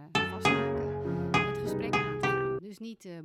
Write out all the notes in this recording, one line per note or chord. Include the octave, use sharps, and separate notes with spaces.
F#2 A4
C#3 F#3 A#3 C#4 G#4
F#1
F2 C#3 F3
C2 G#4
B2 G3 B3 D#4
C2 G#4
C3 E3 G4